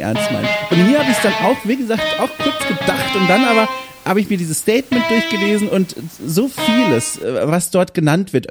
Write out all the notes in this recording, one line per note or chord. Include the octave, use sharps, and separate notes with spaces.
G#3
G#3
A3
A3
G#3
A3
A3
D#4
D#4
C#4
C#4
C4
E4
D#4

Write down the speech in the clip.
ernst meinen. Und hier habe ich es dann auch, wie gesagt, auch kurz gedacht und dann aber habe ich mir dieses Statement durchgelesen und so vieles, äh, was dort genannt wird.